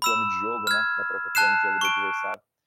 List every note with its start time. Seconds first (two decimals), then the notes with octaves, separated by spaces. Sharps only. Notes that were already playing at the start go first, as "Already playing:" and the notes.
0.02 B5 E6 E7
0.67 F6 G#6
1.35 A5 F#6 C7 E7
1.81 C#6 D7